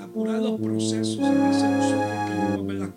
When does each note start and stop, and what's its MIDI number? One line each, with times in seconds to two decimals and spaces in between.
0.16 0.54 57
0.58 1.14 45
1.19 2.55 44
1.19 2.00 61
1.19 2.55 80
2.37 2.86 43